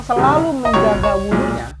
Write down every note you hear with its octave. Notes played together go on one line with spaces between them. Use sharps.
E1 E2 C#3 G3
D#5
C#2 B2 G3 C#5
C#5
B1 A#2 G#3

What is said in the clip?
selalu menjaga wudhunya,